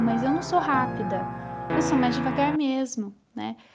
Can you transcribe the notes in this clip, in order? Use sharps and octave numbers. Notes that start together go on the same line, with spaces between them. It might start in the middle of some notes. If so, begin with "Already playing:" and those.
Already playing: C#2 C3 E3
G5
G5
G5
C2 A#2 F3 G#5
E2 C#3 E3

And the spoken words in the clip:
mas eu não sou rápida, eu sou mais devagar mesmo, né?